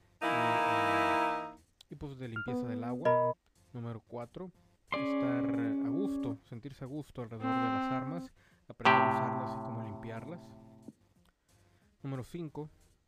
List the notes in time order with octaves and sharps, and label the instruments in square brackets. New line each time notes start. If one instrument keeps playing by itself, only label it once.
[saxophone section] E3 A#3 D#4 E4
[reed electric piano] F6
B3
[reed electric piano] B2 A#4 [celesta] D#5 B5
[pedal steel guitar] C#4 G#4 D5 C6
[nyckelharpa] C4
[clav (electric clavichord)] A2 C3 G4